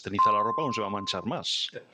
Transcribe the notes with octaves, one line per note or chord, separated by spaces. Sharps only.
C6